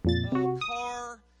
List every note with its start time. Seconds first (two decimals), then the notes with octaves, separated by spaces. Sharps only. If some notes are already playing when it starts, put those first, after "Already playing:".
0.05 F2 A#2 A6
0.32 C3 F#4
0.61 D#6